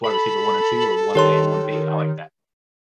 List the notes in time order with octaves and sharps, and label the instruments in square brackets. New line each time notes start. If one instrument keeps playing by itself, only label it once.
[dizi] A4 [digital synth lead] B5
[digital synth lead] D#3 [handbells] G4 C#5 C6